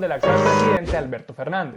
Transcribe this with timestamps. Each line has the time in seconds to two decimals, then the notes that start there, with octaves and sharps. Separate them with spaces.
0.23 G#2 D#3 G3 C#5
0.46 B4